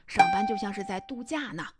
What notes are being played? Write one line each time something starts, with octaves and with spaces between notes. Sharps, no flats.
G5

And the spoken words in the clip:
上班就像是在度假呢？